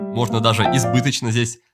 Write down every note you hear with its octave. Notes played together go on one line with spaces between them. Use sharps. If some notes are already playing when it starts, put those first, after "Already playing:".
Already playing: G3 E5
A#3
A5
F2 E5 G5
D5 F5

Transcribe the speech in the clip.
Можно даже избыточно здесь,